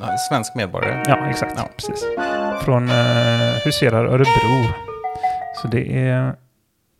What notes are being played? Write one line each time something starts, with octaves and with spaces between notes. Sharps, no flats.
F#5
D#4 F#4 A#4
G#4
A#2 A#4
G#3 C#4 F4 D#5 A5 F#6
C5 D6
D5
A#4
A4
F#5
F#5
F5
D6